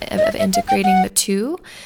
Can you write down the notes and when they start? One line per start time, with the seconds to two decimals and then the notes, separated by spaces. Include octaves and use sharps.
0.18 D#5
0.24 E5
0.39 E5
0.54 F5
0.69 G5
0.84 F#5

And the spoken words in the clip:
of, of integrating the two